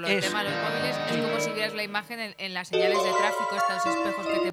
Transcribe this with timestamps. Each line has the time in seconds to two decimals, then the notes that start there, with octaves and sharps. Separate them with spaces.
0.04 B4
0.23 E2 D4 F4 G6 A#6
0.48 G#2 D#3 B3 D4 D#4 D5 F5 A5
1.06 A#3 D4 A4 A#4
1.29 E4 C#5 D5
2.73 F#4 G4 A4 D#5
2.94 C#5 D5 F5 C6
3.13 B5 F6 B6
3.57 F5 C#6 F6 A6
3.86 E4 D5 C6
4.26 F4 D#5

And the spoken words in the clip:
lo es- tema de los móviles, sí. es como si vieras la imagen en, en las señales de tráfico, estos espejos que te